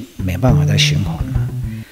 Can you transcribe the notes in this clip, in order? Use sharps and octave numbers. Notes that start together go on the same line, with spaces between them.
C3
D3
E3
C3
B2
B2
A2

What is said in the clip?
没办法再循环嘛，